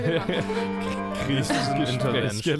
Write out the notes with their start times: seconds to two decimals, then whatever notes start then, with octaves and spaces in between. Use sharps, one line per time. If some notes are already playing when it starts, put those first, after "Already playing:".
Already playing: A3 A4
0.15 G2
0.35 G2
0.49 A4
0.55 G2 A#4
0.77 G2
0.86 C5
0.97 G2
1.11 D5
1.17 G2 D#5
1.38 A3
1.49 F5
1.56 G2 D#5
1.64 F5
1.80 G2 D#5
2.00 A3 D5